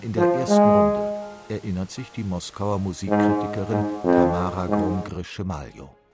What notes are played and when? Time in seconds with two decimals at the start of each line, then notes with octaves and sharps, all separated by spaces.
0.17 F3
0.49 G#3
3.08 G#2
3.72 G#2
4.04 F2
4.69 G#2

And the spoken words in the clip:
in der ersten Runde, erinnert sich die Moskauer Musikkritikerin Tamara Grom-Grischemaljo.